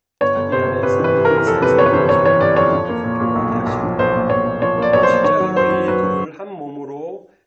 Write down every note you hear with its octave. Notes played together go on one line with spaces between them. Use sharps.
G1 C#5
G1
C3 C5
G1
C3 B4
E3 B4
C3
A#4
E3
A#4
F2 A4
C3 B4
G1 C#5
B4
E3 C5
G1 C#5
E3 C#5
C3 D5
F2 C#5
F3
A#3
A#2
A#2
B1
B1
B1
F3
B1 C5
A#2
B1 C#5
B1
F3 C#5
A#3 D5
B1 C#5
C5
A#3
D#3 C#5
F#3
F#2 C5
F#3
F#2 B4
F#3